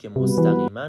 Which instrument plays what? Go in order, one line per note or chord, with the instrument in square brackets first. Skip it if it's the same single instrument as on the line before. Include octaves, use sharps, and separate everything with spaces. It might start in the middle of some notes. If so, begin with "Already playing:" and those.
[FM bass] C3 [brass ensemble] G3 B3 F#4 B4
[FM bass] E3